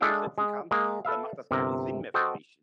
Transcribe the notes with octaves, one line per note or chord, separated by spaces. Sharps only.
G#3 D4 A4 E5 F5 G5
G#3
G#3 A#3
A4 B4 E5 F5
G1 C3 A#4
F#4 A4 C5 D#5 G5